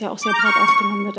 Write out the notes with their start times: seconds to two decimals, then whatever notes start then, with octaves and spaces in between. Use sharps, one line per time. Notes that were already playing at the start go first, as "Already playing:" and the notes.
0.22 D6
0.28 G6
0.34 A#5
0.39 F6
0.45 C#6